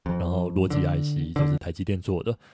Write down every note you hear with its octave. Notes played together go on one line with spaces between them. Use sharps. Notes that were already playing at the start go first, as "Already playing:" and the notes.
F2
D3
D3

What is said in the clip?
然后逻辑 IC 就是台积电做的，